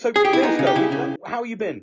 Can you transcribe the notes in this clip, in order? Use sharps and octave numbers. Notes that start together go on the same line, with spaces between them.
G#4
G4
E4
B3 D#4
C#3
G4
C#3 E4
C#3